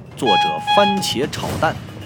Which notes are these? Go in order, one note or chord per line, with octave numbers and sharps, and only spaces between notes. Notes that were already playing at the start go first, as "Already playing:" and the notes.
G#5
G#5